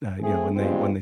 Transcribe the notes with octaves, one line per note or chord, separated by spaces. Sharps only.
A3 C4 G#4
G2 G#3 B3 C4 F4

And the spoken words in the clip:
Uh, you know when they when they